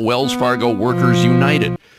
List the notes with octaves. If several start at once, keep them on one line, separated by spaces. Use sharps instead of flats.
B3
B2 F3